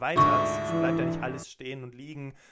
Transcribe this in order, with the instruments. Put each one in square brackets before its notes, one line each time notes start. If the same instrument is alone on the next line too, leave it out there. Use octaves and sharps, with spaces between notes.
[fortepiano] D2 G#2 D3 [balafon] F4 C#6 [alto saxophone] E5
[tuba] E3